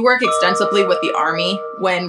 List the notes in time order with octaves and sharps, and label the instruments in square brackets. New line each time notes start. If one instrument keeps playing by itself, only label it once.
[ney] A#4 [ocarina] D#5 [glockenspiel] D6 E6